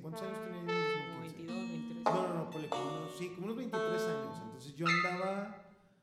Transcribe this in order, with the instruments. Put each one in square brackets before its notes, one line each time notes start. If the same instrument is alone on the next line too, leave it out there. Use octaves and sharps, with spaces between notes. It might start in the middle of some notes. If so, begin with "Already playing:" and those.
[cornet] A3
A4
[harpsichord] A#3
[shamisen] G#3 A3 C#4
[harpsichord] A5
[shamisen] A#3 [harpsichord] D4 F#4 C#5
[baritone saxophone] A3
[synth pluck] D#6 E6 A6 B6 C7